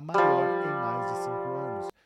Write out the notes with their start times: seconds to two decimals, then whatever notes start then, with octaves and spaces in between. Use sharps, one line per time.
0.14 F3 G3